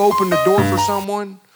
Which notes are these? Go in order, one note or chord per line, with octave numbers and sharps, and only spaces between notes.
C6
D#5
G2
A#5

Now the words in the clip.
open the door for someone,